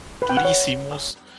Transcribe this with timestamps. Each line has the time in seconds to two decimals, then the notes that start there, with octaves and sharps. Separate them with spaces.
0.22 B4
0.30 G5
0.37 F#5
0.45 C#5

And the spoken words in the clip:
durísimos,